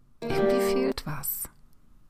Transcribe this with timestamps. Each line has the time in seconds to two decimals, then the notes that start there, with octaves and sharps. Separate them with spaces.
0.22 A#3
0.30 G4
0.38 G3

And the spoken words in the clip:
irgendwie fehlt was.